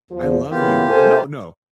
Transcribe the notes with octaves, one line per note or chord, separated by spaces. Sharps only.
E2 F3
C#3 E3 A#3 B3 E4 F4 G4
C3 A4 C5 G#5